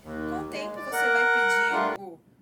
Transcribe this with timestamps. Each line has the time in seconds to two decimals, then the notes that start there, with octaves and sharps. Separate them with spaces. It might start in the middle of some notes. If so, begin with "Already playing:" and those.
0.03 D#2
0.53 G#3
0.76 D5
0.92 A#4 F#5
1.72 G3 A3 D4 F4